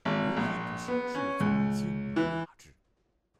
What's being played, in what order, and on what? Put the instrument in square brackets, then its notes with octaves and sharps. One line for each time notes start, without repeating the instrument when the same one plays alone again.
[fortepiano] G#1
A#1
B3
C#4
C#2
E3